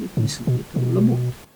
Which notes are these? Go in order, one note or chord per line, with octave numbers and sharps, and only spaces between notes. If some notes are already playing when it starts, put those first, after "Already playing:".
A2
B2
B2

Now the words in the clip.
את מסגרת העולמות.